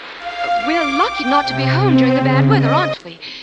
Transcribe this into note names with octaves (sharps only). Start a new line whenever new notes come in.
F5
D6
G5
C3
C4
C#3
D#5